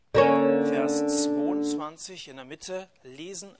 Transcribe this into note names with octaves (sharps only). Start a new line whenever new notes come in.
D3 A#3 C#4